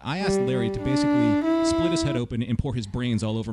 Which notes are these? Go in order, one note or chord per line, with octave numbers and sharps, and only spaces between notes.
G3
G3
D4
E4